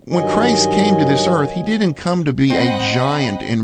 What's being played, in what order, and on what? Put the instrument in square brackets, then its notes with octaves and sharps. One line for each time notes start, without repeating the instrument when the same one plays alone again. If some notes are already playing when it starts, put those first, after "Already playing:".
[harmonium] G2 D#3 F#3 D#5 G#5
[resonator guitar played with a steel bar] C4 [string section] D#5 F#5 B5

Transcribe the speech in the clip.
when Christ came to this earth, he didn't come to be a giant in